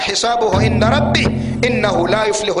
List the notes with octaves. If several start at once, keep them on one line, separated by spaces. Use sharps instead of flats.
F1 B2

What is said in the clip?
hisabuhu inda rabbih innahu la yuflihu